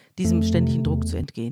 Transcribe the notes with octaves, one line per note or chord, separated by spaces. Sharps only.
F2 A3
C3
E2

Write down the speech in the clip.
diesem ständigen Druck zu entgehen.